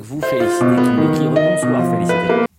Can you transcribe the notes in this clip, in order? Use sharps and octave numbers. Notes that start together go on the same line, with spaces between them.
C5
F4
B2
B3
D#3
D#5
B2
F3
B4
A#3